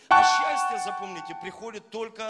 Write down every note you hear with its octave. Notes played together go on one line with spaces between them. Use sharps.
F#5 G5 A5 C#6 F#6